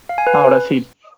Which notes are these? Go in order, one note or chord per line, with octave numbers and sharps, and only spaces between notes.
F5
G#5
B4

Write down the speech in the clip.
Brasil,